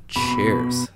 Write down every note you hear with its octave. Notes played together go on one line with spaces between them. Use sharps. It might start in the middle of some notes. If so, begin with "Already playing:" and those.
B2 B5
B2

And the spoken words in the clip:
Cheers.